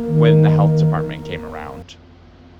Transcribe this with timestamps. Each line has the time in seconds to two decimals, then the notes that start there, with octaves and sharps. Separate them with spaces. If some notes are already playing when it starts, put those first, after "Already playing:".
Already playing: A#3
0.08 D#3